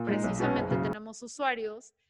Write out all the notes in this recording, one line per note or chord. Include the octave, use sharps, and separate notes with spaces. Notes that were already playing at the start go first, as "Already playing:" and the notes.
Already playing: A#2
G#3 D#4
B1
B2 G#3 C#4
F#1
C#3 F#3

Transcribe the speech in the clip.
Precisamente tenemos usuarios